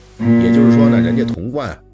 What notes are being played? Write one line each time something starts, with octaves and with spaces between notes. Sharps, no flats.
A#2